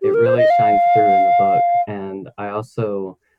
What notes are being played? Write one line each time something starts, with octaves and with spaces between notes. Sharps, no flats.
G4
A#4
C5
D#5
F5